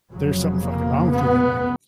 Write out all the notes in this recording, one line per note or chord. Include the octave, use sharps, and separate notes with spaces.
F1 F2 C#3 F#3
A#3
B3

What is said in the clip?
there's something fucking wrong with you. Then like